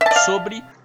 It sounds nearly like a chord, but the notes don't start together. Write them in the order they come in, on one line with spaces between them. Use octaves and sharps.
E5 A5 D5 F5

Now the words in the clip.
sobre